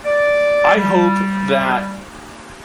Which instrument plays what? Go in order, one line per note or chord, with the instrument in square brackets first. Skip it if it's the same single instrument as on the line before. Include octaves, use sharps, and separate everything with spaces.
[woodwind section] D5
G3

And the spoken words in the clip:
I hope that